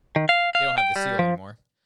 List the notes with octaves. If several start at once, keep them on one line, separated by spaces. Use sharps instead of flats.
D#3
F5
F5
G5
G3
F3